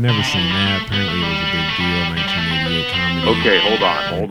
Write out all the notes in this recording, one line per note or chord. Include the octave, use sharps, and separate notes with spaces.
D3
C3
D3
E3
G3
A3
B3
A3
G3
A3
G3
G3
G3
A3
C4
B3
C4
B3
A3
G3
F3
G3
G3